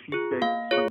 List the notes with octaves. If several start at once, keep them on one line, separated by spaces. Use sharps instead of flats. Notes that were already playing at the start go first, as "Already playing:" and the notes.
F4 G#4
A#3 F5
F4 G#4 C#5